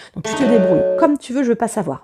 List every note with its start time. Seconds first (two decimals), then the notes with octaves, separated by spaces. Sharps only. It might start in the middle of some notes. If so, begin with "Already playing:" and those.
0.24 A3
0.33 D#4
0.41 F#3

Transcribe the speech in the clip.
Donc, tu te débrouilles comme tu veux, je veux pas savoir.